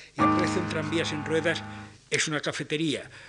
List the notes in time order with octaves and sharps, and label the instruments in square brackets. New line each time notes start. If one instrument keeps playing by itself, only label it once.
[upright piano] D#2 G#2 D6